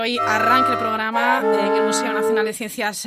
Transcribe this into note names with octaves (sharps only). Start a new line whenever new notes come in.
G#2 G4 D#5 F5 E6
B4 C#5 D5 F5 G#5 A#5
G#3 C#4 A4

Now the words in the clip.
hoy arranque el programa en el Museo Nacional de Ciencias